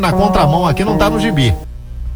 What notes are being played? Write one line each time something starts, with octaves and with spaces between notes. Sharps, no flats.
F#3
D#3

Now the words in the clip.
na contramão aqui não tá no gibi.